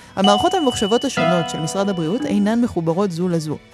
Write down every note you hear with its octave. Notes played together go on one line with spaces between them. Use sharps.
F#5 F#7
B3 E5 F5
D4